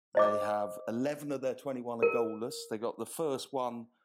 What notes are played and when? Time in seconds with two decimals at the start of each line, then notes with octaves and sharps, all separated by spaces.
0.15 C5 D#5 D6
2.03 A#4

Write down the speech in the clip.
They have 11 of their 21 are goalless. They got the first one